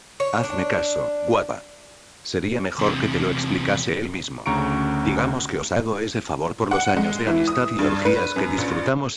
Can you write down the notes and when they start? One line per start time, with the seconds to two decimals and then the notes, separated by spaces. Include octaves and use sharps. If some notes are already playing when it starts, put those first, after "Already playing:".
0.20 C#5
0.43 D4
2.79 E2 C3
4.46 D2 C#3 A#5 C#6 C#7 D7
6.71 F#5
6.97 G#3
7.27 E3
7.48 D#6
7.79 G2
8.05 B4
8.36 F#2
8.58 A#1